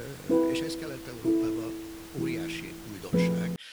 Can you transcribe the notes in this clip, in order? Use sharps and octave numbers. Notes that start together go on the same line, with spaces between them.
C4 E4 B4
C4 E4 A4
E3 A3 E4 G#4
F3 A3 C4 G#4 B4